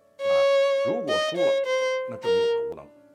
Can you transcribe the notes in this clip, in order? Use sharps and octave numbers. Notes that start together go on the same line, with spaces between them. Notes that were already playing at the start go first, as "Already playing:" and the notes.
C#5
D#5
C#5
C5
A#4